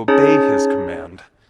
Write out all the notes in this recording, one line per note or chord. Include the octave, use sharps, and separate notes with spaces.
C#4 D#4 G#4 C#5 A5